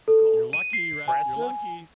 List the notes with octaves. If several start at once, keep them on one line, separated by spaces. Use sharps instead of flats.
A4
D#7
C7
G#5